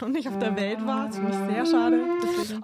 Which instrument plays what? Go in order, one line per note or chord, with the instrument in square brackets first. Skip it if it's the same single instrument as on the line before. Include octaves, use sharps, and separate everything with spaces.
[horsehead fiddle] G3
A3
G3
E4
F4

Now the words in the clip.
noch nicht auf der Welt war. Das finde ich sehr schade. Deswegen.